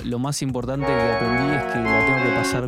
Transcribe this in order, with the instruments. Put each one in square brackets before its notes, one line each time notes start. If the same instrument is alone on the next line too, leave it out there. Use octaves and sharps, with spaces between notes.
[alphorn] C#4 [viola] A#4 [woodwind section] E5 F#5 G#5 [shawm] C#6
[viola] F#3 [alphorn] A#3
[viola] C#4 [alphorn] A4 [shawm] C6
[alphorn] F3 [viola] C#4 F#4 [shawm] C5